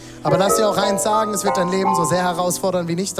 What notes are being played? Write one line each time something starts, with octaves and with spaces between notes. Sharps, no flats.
D#4 F#4 C#5
G#4 A#4 E5 F5
D5 E5 G5 B5
D#6
C5 F5 G5 A#5 C6
G4 G5 A5 C6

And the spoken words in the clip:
Aber lass dir auch eins sagen, es wird dein Leben so sehr herausfordern wie nichts